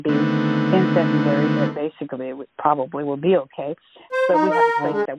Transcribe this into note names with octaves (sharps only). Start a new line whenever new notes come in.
D3 D#3 A3 B3 C4
C5
D#4
A#4
D3
G#3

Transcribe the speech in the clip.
be in February, but basically it would, probably will be okay. But we have a place that